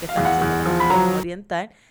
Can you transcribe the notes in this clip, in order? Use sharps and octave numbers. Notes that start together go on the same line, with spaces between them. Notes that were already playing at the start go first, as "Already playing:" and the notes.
F5
E2
F#5
E2
F3
B5
F#3 A#5